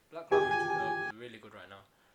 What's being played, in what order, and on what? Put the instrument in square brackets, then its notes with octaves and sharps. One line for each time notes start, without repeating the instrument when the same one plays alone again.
[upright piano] G4 [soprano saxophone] G#5
[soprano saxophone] G#5
G#5